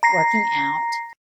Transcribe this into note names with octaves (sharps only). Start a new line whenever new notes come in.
A#5 A#6 C7